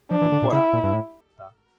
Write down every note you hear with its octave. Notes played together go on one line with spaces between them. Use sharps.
F3 D4
E3
D3
A#2
C#3 E4
A#2
G2
A2